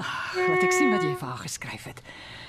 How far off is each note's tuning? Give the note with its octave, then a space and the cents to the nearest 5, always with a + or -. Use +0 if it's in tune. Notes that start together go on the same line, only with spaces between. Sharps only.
F#4 -20